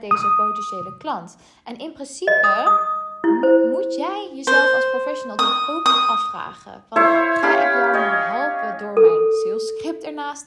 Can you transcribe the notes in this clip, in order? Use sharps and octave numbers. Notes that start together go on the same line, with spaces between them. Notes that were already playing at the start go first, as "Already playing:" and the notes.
D#6
D#5
D#6
D#6
E4
C5
C5
D#6
D#6
E4 C5 C#5 E5
C#4 G4 F5 B5
C#5 D#5 G5
A4